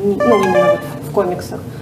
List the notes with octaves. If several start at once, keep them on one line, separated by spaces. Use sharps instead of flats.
D5
C6
G#5
D5